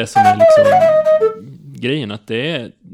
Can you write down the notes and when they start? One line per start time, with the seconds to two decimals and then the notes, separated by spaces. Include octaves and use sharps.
0.16 G5
0.24 F#5
0.40 E5
0.48 D#5
0.56 D5
0.64 C#5
0.72 F#5
0.80 E5
0.89 D#5
1.05 D#5
1.21 A4